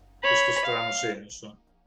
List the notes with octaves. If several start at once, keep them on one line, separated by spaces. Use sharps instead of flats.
C#5 B5
F5